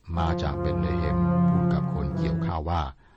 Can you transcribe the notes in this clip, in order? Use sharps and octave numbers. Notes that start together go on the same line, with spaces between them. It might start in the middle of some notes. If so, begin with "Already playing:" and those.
F#2 C#3 F3
F3
E3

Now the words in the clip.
มาจากเบตเลเฮมพูดกับคนเกี่ยวข้าวว่า